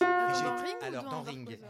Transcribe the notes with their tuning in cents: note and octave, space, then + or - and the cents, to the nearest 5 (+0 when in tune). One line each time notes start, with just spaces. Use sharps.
F4 +40